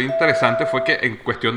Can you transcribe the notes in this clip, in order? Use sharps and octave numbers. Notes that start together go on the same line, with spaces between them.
E5